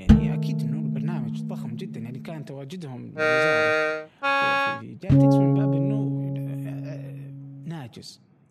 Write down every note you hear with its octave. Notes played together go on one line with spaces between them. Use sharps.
D#3 A3
D#3
C#4
C#3 C#4